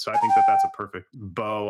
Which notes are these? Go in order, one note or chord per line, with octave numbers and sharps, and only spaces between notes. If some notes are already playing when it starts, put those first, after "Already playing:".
G#5
A#5
G5